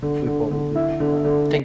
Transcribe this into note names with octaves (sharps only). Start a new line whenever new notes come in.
D3
D3
D3
E4
D3
D3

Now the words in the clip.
fui para o Bluetooth e pronto, tá, Tem,